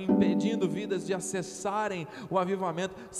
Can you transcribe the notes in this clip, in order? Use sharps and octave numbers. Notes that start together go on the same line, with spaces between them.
G3 G#3 B3 D4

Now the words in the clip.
impedindo vidas de acessarem o avivamento,